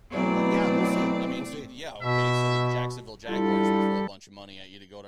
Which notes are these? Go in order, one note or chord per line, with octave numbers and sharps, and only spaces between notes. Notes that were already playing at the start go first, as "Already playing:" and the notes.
B2 E3 F#3 A3 C4 D5
B2 E5
G3 D4 E4 F4 A4